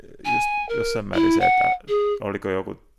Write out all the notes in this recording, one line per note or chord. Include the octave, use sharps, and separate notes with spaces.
G#5
A#4
E4
F#5
G#4